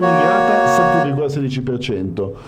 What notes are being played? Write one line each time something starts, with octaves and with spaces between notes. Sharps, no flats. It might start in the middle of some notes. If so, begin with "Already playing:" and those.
A#3 F#4 C#5